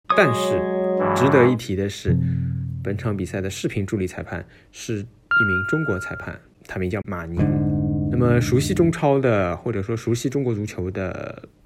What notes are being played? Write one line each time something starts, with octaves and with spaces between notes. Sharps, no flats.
F#3 G#3 C#5 D#6
G2 E3
F#2 C3 F3 C4
F6
F1 C2 G#2 D3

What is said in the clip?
但是值得一提的是。本场比赛的视频助理裁判是一名中国裁判，他名叫马宁。那么熟悉中超的或者说熟悉中国足球的